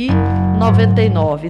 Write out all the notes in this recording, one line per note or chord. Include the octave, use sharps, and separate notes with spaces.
F#1
G#2